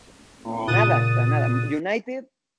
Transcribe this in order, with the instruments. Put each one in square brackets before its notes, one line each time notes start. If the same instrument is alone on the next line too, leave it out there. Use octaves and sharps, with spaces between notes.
[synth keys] A#2 C#3 D#6 F#6 A6 D#7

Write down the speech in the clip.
señor. No. Nada, o sea, nada. United,